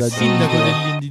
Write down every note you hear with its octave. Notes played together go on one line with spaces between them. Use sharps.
C4 D#4 F#4 A4 D#5 D#6
D#5 D#6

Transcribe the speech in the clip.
raggiunge. sindaco dell'Indy